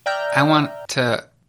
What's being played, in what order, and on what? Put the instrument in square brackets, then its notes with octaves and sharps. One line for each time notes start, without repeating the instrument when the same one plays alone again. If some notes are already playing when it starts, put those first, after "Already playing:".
[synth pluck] D5 E5 G5 A#5 F6 G6